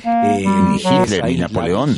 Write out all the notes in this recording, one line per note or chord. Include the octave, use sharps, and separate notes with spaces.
A#3
G3
F#3